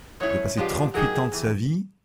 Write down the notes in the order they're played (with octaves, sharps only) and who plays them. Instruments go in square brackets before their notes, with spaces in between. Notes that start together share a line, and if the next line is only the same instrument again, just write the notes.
[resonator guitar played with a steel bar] B2 F#3 A3 C#4 E4 [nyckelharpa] C#5
[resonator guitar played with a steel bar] F3 G#3 B3 D4 F4 [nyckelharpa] G4
[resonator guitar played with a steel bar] F#3 A#3 D#4 G4 [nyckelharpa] G#4
[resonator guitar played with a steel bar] C3 E3 A3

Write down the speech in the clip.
de passer 38 ans de sa vie